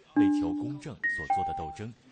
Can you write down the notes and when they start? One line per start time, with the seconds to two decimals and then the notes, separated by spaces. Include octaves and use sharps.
0.16 D4
1.04 A#6
1.30 G5